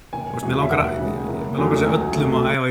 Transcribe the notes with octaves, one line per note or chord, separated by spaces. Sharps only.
F#1 G#5
E2 B2 G#3
E5
D#2 F#5
C#3 G#3
F#1
E2 D#3 F#3 A3
C#2 G#5
B2 A3